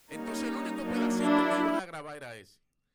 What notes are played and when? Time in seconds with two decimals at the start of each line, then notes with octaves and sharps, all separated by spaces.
0.11 G3 A#3 C#4 D#4
0.84 F#3 A#3 D4
1.21 D4 E4